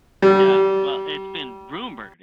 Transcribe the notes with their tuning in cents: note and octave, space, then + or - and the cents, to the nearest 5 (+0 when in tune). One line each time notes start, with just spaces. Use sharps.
G3 -25